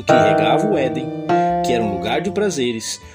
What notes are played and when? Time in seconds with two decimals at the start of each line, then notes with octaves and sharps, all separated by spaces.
0.09 D#3 E3
1.29 F3